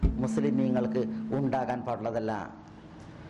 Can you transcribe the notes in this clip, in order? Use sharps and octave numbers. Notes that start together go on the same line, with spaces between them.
D#3 A3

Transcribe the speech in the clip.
മുസ്ലിമീങ്ങൾക്ക് ഉണ്ടാകാൻ പാടുള്ളതല്ല.